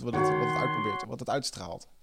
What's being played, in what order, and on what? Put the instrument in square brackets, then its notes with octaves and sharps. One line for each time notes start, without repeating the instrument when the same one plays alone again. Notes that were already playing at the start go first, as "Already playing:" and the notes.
[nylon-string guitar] D#3 [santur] F#4 C#5 [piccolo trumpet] C6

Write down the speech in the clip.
Wat het, wat het uitprobeert, wat het uitstraalt.